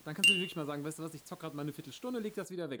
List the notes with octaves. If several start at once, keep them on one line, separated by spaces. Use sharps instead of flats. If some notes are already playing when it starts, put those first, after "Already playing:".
F7 F#7